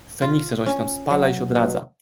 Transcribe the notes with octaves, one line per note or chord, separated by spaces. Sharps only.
F4
C#4
F#3
B2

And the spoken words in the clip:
Feniksa, że on się tam spala i się odradza.